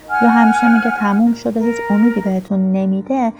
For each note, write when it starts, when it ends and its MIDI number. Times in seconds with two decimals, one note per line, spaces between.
0.10 1.16 78
0.10 1.16 80
0.10 1.16 89
1.58 2.26 70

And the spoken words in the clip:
یا همیشه میگه تموم شده هیچ امیدی بهتون نمیده